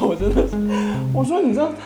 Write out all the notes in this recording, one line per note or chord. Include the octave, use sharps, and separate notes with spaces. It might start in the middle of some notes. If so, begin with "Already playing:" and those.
F#1
G#3
C3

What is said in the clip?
我真的是，我说你这